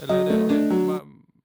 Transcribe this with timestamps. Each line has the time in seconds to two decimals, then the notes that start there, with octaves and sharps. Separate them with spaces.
0.09 F#3 D#5
0.30 A3
0.49 D4
0.70 F#3